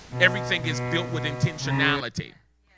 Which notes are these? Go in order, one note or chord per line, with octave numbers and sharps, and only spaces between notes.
B2
B2
B2
C#3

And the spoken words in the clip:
Everything is built with intentionality.